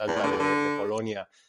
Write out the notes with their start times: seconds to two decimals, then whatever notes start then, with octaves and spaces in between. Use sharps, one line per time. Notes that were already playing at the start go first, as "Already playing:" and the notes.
0.07 E2
0.15 A2
0.23 D3
0.32 E2
0.40 D3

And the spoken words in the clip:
alta de, Polonia